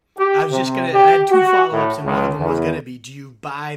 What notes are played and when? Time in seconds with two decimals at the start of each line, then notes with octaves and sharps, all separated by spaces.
0.18 G4
0.51 C3
0.93 G4
1.30 F#4
1.72 A2
2.05 C#2
2.39 E2